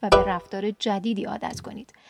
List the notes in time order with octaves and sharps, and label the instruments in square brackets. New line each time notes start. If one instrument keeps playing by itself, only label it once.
[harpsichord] G4 B4 E5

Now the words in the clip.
و به رفتار جدیدی عادت کنید.